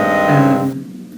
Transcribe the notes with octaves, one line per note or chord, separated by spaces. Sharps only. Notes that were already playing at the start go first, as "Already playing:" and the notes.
Already playing: G2 D#3 G#3 C4 D#5